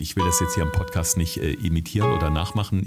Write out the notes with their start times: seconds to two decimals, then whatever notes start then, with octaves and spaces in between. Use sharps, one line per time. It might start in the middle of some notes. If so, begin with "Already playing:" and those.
0.19 B4 D6
2.01 G#4 C#5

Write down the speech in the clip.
Ich will das jetzt hier im Podcast nicht äh, imitieren oder nachmachen.